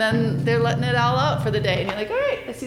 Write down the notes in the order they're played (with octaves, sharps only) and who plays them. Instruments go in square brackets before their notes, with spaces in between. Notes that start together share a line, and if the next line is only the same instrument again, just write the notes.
[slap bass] D#1 C#3 F3 B3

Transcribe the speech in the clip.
then they're letting it all out for the day. And you're like all right i see